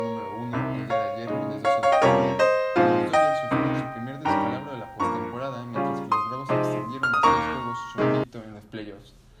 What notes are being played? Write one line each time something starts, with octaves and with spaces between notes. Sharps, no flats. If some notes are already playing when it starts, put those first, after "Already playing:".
Already playing: A#4 C#5
C2 C3 D#3
C#5 F5
C#3 G#3 D#4
C#5 F5
C#5 F5
D#5 G5
F2 C3 G3 C#4 F4 A#4 C#5
C5 D#5
G#2 F3 C4 F4
D#5 G5
C#2 C3 D#3
G2 D#3 G3 C#4 G5 A#5
G2 F3 A#3 A#5 C#6
C#3 G3 C#4 F4
C6 D#6
C3 F3 G#3 C4 D#4
F6
D#6
D#2 D#3 A#3 A#5 C#6
C3 D#3 G#3